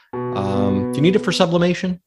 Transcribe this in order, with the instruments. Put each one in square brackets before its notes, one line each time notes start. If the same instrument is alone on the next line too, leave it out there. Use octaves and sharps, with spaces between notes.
[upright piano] B2
B3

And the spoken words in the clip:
Um, do you need it for sublimation?